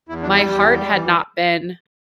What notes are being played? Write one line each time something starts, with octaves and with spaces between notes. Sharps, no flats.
E2 E4
D4
G3
E4
E2 G4
G3
E3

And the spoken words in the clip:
my heart had not been